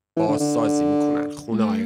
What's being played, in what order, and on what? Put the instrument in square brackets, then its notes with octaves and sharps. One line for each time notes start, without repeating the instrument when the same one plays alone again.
[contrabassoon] E3
D3
D3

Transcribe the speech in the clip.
بازسازی می‌کنن. خونه های.